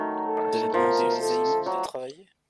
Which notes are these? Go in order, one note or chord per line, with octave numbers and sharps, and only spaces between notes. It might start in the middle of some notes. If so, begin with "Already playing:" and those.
Already playing: D#3 F#3 A3
A4
F3 A#4
A4
F#3